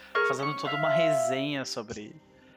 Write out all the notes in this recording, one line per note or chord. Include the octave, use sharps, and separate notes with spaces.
G#4 A#4 C#6 F6
C#4 C#6
F4 E5 F5